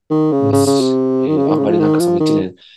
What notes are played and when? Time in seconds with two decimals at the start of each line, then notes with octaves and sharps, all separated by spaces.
0.11 D#3
0.32 C#3
0.53 C#3
0.67 C#3
0.81 C3
1.28 D#3
1.37 C#3
1.48 D#3
1.58 C#3
1.68 F3
1.79 D#3
2.00 F3
2.20 D#3